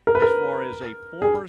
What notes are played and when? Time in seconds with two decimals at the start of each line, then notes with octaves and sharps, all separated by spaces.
0.07 A#4
0.15 B4
0.22 A#4
1.22 G#4